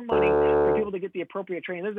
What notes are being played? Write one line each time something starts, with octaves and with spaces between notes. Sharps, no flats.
D2